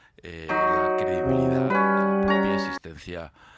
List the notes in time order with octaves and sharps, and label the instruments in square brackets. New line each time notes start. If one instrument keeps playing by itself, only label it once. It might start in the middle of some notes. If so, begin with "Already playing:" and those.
[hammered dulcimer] F#3 D#4
[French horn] C3
[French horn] G3 [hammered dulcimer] C#4 B4
[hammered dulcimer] C#4 A#5